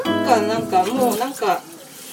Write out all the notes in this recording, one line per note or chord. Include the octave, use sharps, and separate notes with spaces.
G#2 G#3 B3 E4 E5
G#3 B3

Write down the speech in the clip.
かなんかもうなんか